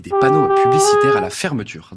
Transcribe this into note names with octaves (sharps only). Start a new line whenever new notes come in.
G4
G4
G#4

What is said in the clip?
des panneaux publicitaires à la fermeture